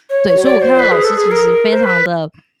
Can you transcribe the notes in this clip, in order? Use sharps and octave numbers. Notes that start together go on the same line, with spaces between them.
C#5
C#5
D5
C5
B4
G#4
A4
G#4
A#4
C5
B4